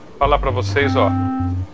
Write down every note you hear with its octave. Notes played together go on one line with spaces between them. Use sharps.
G1
G2
G2 C4
F#2